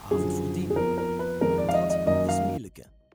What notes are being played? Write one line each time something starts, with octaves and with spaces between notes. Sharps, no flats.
F#2 D3 F3 G#4
G#4
F2 F3 B3 A#4
A#4
B4
F2 D#3 G#3 A#4
D5
F5
D#5
D#5
F#2 D#3 A#3 D#5
F5